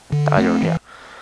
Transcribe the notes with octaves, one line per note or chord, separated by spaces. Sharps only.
D3
A3 C4
E3